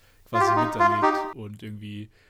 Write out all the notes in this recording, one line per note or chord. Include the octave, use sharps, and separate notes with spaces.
F4
G4
F4
D#4
F4
D#4 G4